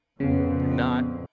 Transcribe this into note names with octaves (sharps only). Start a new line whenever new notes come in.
F2 A#2 C#3 B3